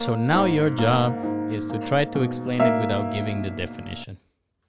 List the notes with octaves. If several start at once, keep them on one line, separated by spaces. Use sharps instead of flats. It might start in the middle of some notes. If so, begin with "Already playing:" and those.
Already playing: A#3
G#2
A#3
G#2
A#3
B2
A#3 E5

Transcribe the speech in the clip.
So now your job is to try to explain it without giving the definition